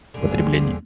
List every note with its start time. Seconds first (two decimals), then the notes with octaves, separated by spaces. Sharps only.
0.14 G1 D3 F3 G3 G#4